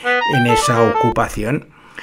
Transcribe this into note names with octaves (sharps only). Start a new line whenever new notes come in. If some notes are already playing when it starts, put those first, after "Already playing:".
B3
A#5
G5
A4
D5
A#3
A4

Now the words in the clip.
en esa ocupación.